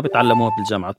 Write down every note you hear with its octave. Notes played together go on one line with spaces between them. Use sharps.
G4
D5
A5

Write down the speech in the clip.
بتعلموها بالجامعات